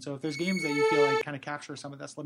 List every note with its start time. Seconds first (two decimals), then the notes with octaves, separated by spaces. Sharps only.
0.22 C#7
0.60 A4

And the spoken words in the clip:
So if there's games that you feel like kind of capture some of this, let